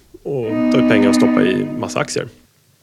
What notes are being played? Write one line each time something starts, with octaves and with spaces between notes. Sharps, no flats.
B3 D#4